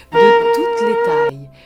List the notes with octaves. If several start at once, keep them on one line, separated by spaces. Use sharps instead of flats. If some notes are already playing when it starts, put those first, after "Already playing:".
A#4
A#4